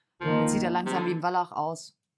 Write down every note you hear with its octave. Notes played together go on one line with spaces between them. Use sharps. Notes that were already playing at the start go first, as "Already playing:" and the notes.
D#3 F3 A#3
C3
D3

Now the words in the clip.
jetzt sieht er langsam wie ein Wallach aus.